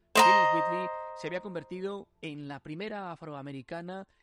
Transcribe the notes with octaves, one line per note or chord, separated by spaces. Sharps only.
C5 D#5 A#5